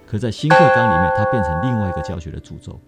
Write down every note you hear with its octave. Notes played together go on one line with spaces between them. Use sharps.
C5 G5 A5 C#6 F#6 G#6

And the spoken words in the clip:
可在新课纲里面，它变成另外一个教学的主轴。